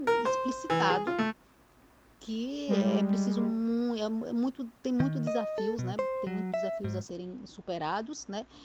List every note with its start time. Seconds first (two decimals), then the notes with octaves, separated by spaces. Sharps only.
0.07 A#4
0.25 C5
0.70 E3
0.90 G#4
1.07 F4
1.18 A3
2.68 G3 G#3
5.00 D#3
5.27 D#5
5.58 A4
5.79 B2
5.99 C5
6.27 F#3
6.54 E5
6.84 G#2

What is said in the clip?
explicitado que é preciso é, é muito tem muitos desafios né? Tem muitos desafios a serem superados né?